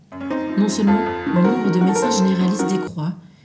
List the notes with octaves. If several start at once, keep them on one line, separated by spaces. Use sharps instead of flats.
F#2
C#4
F#2 C4 D#4
F3
F#2
F2 F4 A4
F2
D#3
C5
D#3 F#4 A#4
D#3
F#4
D#3 A4
A#4
F#2 A4 C5
F#2
D#3
D#3 F#4 A#4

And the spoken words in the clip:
Non seulement le nombre de médecins généralistes décroît,